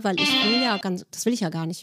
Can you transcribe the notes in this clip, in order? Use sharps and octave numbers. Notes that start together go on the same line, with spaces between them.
D4
C4
F5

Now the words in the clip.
Weil ich will ja ganz, das will ich ja gar nicht.